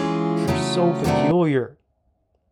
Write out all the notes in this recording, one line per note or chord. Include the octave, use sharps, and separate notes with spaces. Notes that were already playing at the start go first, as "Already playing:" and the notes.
Already playing: E3 G#3 C#4 F4 G#4
C#3 F#3 A3 C#4 F4
C3 D#3 F#3 A3 D4